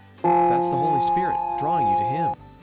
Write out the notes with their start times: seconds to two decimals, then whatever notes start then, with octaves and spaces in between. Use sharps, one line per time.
0.24 F3 G#5